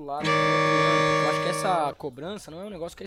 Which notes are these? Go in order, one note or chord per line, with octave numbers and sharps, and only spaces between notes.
D#3 C#5 D5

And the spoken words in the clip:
lado do Adriano, porque eu acho que essa cobrança não é um negócio que é